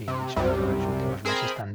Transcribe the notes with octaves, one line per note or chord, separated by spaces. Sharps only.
C3
C2 F#2 C3 G3
C4 G#4 A#4 C5 B5